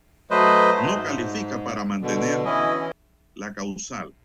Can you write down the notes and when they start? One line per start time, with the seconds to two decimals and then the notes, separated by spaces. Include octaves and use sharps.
0.31 F#3 A3 B4 C5 D#5
0.95 G#2
2.02 B2 D3
2.45 E3 C#4 E4 D#5